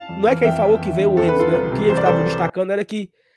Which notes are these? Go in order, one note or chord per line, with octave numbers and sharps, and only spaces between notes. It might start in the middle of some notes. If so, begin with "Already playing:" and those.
Already playing: F5 A5
F2
E3
F2 E5 G5
E3
E2
D3
E2 A4
B4
D3 F4 A4
C2
C3 E3
C2 C5
D5
C3 E3 A4 C5